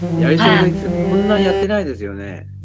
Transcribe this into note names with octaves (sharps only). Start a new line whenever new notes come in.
F3
E3
E3
G3
F3
G3
G3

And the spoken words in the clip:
やりそうですけど、こんなにやってないですよね。